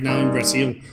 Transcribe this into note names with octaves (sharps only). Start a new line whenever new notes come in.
G#2 G3 A#3 D#4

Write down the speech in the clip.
now in Brazil